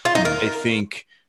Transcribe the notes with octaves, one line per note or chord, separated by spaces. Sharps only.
F4
D#4
A#4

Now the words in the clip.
mm. I think